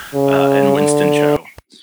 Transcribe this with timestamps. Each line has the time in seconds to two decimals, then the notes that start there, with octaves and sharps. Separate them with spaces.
0.14 C#3
0.76 D3